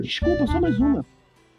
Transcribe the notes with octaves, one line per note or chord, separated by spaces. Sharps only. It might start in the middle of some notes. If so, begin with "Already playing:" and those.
D#2 D5
B2 G3
E2 C3 D4
B2 B4
D2 A3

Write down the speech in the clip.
Desculpa, só mais uma.